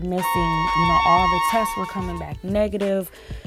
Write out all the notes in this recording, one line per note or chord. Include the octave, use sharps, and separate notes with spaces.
A#5 C#6